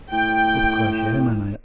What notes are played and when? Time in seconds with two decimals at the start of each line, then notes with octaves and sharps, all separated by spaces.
0.12 A2 G5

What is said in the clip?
Ukkaşe hemen